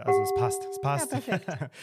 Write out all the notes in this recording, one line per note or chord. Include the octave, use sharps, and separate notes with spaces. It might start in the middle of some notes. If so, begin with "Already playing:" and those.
G4 F#5